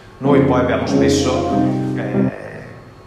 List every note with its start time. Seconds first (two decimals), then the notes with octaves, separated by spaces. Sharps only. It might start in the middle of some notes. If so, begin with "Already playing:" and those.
0.24 F2 C#3 F3 G#3 C4
0.88 F2 C#3 F3 G#3 C#4
1.04 D#4
1.19 F4
1.35 F4
1.51 C3 G3 D#4
2.14 C3 G3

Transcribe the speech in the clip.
noi poi abbiamo spesso eh,